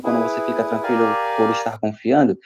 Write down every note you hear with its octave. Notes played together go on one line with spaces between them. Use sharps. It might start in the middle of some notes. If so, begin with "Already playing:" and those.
E4 G#4 B4
G4 A#4 D5 F5 G#5